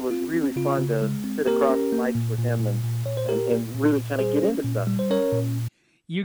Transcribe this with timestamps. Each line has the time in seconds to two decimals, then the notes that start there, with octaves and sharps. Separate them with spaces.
0.10 C4 F4
0.33 C4
0.56 C#3 F4
0.79 C#3
1.02 G#3
1.24 C4
1.46 A#3 G4 A#4
1.70 C#4
1.92 A#3
2.15 A#2
2.38 A#2
2.60 A#2
2.83 A#2
3.06 A#2 C#5
3.17 C5
3.28 A#2 G4 A#4
3.52 A#2
3.74 A#2
3.96 A#2
4.19 G3 G#4 C5
4.42 C#4
4.65 A#2
4.87 G3
4.99 C5
5.10 C#4 A#4 C#5
5.32 A#2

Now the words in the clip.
was really fun to sit across mics with him and and, and really kind of get into stuff. You